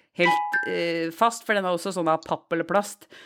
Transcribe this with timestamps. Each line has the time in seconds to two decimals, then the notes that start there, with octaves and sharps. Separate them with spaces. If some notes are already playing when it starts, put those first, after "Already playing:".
0.24 G#5 B5 B6
0.53 G6 A6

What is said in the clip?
helt eh, fast, for den er også sånn av papp eller plast.